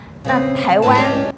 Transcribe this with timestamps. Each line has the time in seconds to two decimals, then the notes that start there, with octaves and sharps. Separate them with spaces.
0.25 C#3 B3 C4
0.82 D#2 G#2 A3 E4 B4 A5
0.97 G#3 C#4 G4 C#5 D5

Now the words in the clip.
那台湾，